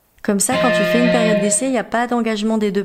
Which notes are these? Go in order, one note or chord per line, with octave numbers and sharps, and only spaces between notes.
F3 D#5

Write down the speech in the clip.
Comme ça, quand tu fais une période d'essai, il n'y a pas d'engagement des deux